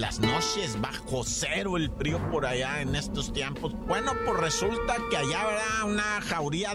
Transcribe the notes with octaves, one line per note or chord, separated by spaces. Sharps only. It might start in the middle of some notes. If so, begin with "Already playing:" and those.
A4 F#5 B5
A4 A#4
D6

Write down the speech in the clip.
las noches, bajo cero el frío por allá en estos tiempos. Bueno, pues resulta que allá habrá una jauría